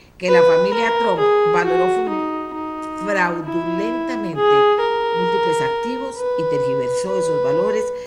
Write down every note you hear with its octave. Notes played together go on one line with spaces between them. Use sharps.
B4
A#4
G#4
F#4
D#4
D#4
E4
G#4
A#4
B4
B4